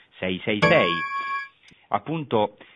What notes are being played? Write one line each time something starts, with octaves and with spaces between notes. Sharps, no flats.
E3 A3 D4 C#6 G#6 D7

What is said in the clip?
666. Appunto